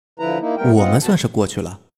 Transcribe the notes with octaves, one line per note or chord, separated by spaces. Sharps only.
D3 F3 E4 B4 A#5
A#3 D#4 E4
G3 A3 B3 A#4 G5
B3 C4 F4 D#5 F#5
G#2 D3 B3 F#4 A5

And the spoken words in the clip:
我们算是过去了。